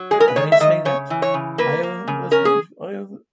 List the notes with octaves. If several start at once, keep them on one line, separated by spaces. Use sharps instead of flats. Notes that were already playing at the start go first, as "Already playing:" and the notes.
Already playing: F#3
G#3 G#4
A#4
B4
D#3 C#5
E5
D#3 D#5
C#3 C#5
E3
C#5
C#3
A#3 B4
A#3
C#3
C#4 A#4
G#4